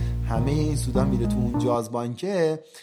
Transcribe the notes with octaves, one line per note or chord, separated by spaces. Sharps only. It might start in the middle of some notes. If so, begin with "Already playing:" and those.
Already playing: A#1 A#2
A#1 A#2 D#3
A#1 A#2 G3
G#3
A#2 D4